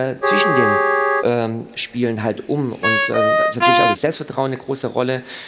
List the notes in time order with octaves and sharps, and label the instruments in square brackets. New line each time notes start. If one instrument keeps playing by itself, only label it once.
[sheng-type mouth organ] G4 G#4 C#5
[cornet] C#5
D#5
F4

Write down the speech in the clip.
zwischen den ähm, Spielen halt um. Und äh, da ist natürlich auch das Selbstvertrauen eine große Rolle.